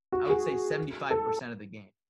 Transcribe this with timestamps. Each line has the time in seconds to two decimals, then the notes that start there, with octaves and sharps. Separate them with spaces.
0.12 F#4
0.30 G#4
1.11 A4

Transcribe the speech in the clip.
I would say, 75% of the game.